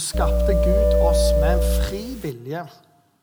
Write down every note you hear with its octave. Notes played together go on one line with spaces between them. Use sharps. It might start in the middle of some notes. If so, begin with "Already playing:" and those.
A#1 B4 D5